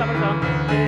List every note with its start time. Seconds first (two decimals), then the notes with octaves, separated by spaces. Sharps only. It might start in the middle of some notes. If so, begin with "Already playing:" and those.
Already playing: D2 C#3
0.15 E3
0.42 D2
0.68 D3 G#5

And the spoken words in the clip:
Da var det sånn